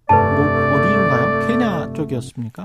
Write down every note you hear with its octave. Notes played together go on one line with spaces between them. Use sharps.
F1 G2 A3 B4 D5 A5